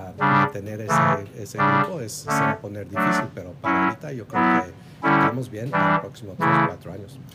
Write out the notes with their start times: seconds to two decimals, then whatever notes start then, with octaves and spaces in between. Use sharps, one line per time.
0.20 C#3 G3 D4
0.88 C#3 E3 A3
1.57 C#3 G3 D4
2.27 D3 A3 C#4
2.95 F#3 A3 D4
3.64 F#3 C#4 E4
4.33 F#3 B3 E4
5.03 D3 G3 C#4 E4
5.72 E3 G3 D4
6.40 C#3 E3 A3 E4